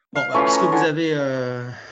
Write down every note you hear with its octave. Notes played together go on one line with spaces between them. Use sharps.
F5
E3 F3 A3 C#4
A#5
D3 G#5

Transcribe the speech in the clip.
Bon, bah, puisque vous avez euh,